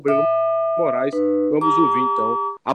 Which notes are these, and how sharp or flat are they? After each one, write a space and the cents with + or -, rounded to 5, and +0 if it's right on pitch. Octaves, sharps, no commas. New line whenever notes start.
E5 +0 D6 +40
D#4 -45 B4 +0
G4 +40 A#5 -10 D6 -45